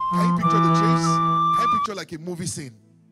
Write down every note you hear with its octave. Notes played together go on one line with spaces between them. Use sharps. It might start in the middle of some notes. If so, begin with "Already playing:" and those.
Already playing: C6
F3
E3 D6
E6
D6